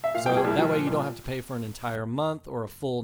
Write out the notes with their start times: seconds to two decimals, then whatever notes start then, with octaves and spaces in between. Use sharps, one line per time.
0.04 E5
0.14 A#2 F5
0.26 G5
0.29 C2
0.37 G#4
0.44 C2 E4
0.58 F3
0.72 A#2
0.87 C2